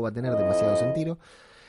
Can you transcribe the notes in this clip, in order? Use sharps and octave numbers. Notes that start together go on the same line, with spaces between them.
F2 E4 D#5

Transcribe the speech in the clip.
va a tener demasiado sentido.